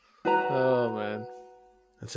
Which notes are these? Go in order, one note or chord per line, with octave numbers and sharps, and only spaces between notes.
F#4 B4 A#5